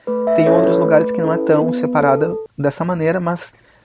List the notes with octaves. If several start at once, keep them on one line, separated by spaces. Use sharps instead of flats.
A3 B4
E5
C#4 E4 A4 C#5
B4
A3
C#4 E4 A4
B3
A4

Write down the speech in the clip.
Tem outros lugares que não é tão separada dessa maneira, mas